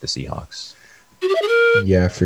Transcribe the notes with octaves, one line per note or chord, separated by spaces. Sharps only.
F#4
G4
E5
G#4
A#4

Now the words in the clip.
the Seahawks. Yeah, for